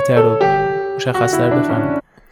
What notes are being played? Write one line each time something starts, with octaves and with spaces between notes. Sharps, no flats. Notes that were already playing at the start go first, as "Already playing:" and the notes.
Already playing: C#5
A4
G4
F#4
E4
D4
C#4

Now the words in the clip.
تر و مشخص تر بفرمایید